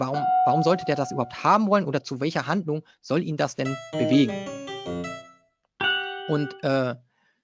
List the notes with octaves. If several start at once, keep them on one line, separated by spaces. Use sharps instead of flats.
F5 F#5
E5
D#3
G#4
G3
C#4
G4
F2
E5
G4 F#5